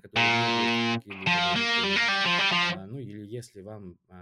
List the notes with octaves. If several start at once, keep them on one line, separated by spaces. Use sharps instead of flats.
A#2
F3
A#3
G3
A#3
G3
F3
G3
F3